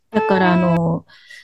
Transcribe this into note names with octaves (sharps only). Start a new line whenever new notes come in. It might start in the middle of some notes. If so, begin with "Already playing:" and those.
A4
E4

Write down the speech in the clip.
だから、あの、